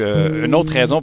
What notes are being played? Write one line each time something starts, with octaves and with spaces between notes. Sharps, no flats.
D#3